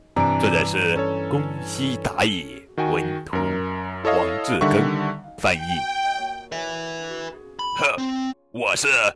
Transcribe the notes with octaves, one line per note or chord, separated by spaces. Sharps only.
G2 C3 E3 D4 D5 A#5 D7
C#4 A4 C#5
D#3 F#4 G5 G#5
F#2 A#4
E4 A4 C#5 D#5 F5
D3 D#3 G3 E5 F#5 C#6
G5
B4 E5
B5
C4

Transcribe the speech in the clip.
作者是宫西达也，文图王志庚翻译。呵，我是。